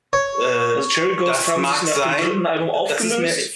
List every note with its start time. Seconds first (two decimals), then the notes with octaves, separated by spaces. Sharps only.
0.13 C#5 C#6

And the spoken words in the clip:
äh, Also Cherry Ghost das haben sich nach sein. dem dritten Album das ist mir aufgelöst.